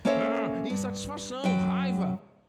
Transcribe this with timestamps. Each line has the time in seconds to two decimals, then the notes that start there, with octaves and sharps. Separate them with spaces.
0.05 A#3 C#4 A4 C5 C#5 E5
0.70 G2
1.44 F#2 F#3 G5